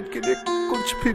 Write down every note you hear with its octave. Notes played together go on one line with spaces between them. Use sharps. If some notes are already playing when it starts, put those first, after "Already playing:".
F5
F4
B4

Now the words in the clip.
के लिए कुछ भी